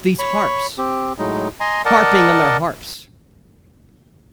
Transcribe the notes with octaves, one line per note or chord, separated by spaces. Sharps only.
C#5 B5 C#6
C4 G4
A2 F#3 G#3 D#4
D#5 G#5 A#5 C6
A#4 D5 D#5 F#5 A5